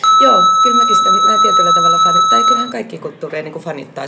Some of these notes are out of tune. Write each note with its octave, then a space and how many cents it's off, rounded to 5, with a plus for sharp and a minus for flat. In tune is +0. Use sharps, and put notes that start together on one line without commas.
E6 -20